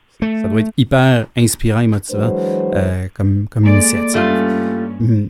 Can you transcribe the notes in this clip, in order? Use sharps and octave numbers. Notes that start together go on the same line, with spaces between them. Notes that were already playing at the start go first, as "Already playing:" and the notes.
A3
E3 F#3 G#3 D4 B4 C5
G#3 A#3 A4 D5
G2 G3 A3 C#4 F4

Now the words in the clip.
ça doit être hyper inspirant et motivant comme, comme initiative. Mm.